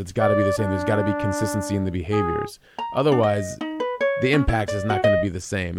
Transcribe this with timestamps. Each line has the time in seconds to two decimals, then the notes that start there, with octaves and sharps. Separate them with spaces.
0.21 D5
0.58 D4
2.12 G#4
2.79 A#5
3.12 D4
3.23 D#5
3.61 D#4
3.80 B4
4.01 C#5
4.33 C#4
4.48 E4
4.68 D5
4.90 F#4
5.04 D#5